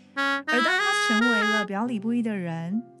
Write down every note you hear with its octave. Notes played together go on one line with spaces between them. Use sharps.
C#4
D#4
E4
F#4
G#4
A#4
G#4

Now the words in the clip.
而当他成为了表里不一的人，